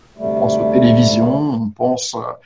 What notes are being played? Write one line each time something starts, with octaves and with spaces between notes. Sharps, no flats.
D2 C3 G3 A3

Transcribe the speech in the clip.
on pense aux télévisions, on pense euh,